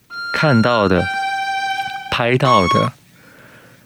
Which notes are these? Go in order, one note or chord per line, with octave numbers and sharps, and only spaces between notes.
F6
G5
C#6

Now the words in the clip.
看到的、拍到的，